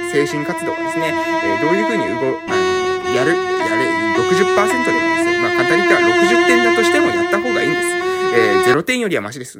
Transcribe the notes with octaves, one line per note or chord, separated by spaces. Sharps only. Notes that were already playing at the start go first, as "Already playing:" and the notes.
Already playing: F4
E4
F#4
F#4
E4
F#4
E4
F4
F4
F#4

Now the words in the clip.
精神活動がですね、え、どういうふうに動、あの、やる、やれ、60%でもですよ。まあ、簡単に言ったら60点だとしてもやった方がいいんです。えー、0点よりはマシです。